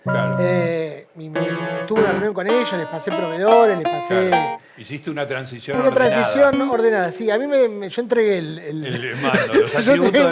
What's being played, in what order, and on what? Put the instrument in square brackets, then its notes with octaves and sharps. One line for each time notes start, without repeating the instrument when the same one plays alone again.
[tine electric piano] C3 F#3 C#5 D#5 B5 F6
[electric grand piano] E3 F3 C#5
C2 F#2 D3 G3 G4 F#6
[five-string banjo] D4 D#4
D#4 E4
C4 E5
F4
A#3 G#4 A#4 G5
[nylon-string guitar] C4
D#5
C#4
F#4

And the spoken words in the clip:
Claro. Eh, y me- tuve una reunión con ellos, les pasé proveedores, les pasé... Claro. Hiciste una transición Una ordenada. transición ordenada, sí. A mí me, me- yo entregué el, el- El mando, los yo atributos el del